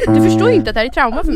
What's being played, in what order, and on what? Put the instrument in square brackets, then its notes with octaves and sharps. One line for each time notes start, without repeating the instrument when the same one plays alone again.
[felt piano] A2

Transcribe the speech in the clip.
Du förstår ju inte att det här är trauma för mig.